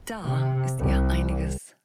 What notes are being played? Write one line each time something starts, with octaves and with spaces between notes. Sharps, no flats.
C3
C2